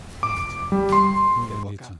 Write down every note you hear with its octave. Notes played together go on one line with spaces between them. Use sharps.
D6
G3
C6